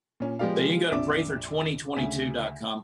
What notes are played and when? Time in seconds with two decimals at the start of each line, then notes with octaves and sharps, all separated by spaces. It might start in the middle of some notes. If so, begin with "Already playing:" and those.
0.20 A#2 C#4
0.39 F3 G#3 B3 G4 D5 F5
0.91 A#1 F2 D4 E5 D6
1.96 D2 C#3 G#5 B6